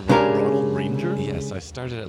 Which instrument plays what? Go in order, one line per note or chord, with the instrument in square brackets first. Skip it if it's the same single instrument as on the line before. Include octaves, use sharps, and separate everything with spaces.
[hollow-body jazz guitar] C#3 G#3 D4 G4 A#4